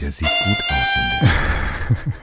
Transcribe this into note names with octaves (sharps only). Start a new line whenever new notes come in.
F5
G5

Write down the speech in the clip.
Der sieht gut aus, wenn der.